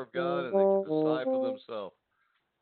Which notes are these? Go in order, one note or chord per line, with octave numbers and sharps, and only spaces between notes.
F3
G3
D#3
C4